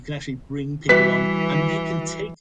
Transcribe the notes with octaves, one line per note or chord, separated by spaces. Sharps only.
E3 G3 F#4 B4 E5 B6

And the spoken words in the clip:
can actually bring people on and they can take